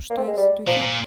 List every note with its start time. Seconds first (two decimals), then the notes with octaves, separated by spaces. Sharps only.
0.10 A#3
0.17 C4
0.27 G#3
0.37 G3
0.67 A#2 F3
0.82 A#2